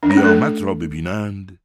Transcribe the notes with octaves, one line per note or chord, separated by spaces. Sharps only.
D4
C#4
A3
A4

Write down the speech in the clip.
قیامت را ببینند